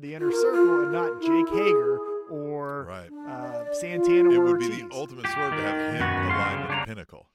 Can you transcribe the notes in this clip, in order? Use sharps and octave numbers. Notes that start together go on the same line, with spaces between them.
F4
A#4
F4
A#4
E4
G#4
D4
D5
F4
G4
D#3
F#2 B3 F#4
G2 D3 G3 F5 C6
C#3
D4 C#5 A#5